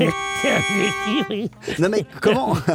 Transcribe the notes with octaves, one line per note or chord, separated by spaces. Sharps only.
G4 C#6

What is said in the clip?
C'est- C'est un défi, oui. Non, mais comment,